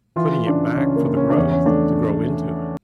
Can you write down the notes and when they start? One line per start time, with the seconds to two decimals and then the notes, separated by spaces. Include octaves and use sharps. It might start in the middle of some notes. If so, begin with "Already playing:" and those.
0.16 E3 F4
0.46 C#3 D4
0.76 C#2 C#4
0.96 A#3
1.06 C#3
1.17 C#4
1.30 D4
1.36 E2 C#4
1.52 C#4
1.65 A3 D4